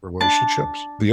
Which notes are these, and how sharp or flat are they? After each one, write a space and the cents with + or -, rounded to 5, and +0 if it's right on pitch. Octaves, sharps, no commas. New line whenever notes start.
D4 +0 A5 -5